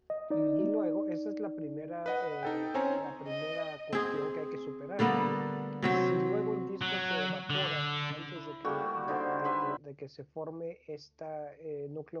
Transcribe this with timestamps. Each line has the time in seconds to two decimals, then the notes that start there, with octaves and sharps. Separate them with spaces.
0.10 D#5
0.30 D#4 D5
2.06 B4 D#5 F#5
2.43 D#4 A4 G5
2.74 C4 C#4 C5 C#5 G#5 A#5
3.27 D#5
3.93 C4 G#4
4.99 D3 G3 A#3 B3
5.83 C3 F#3 C4
6.81 F#3
7.50 D3
8.35 E4
8.65 G3 A3 A#3 F#4
9.08 D3 D#4 A#4 C5
9.44 B4 E5 B5 C6